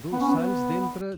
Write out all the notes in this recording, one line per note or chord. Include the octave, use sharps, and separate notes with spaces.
B3
C#4
B3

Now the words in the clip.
adults sants d'entre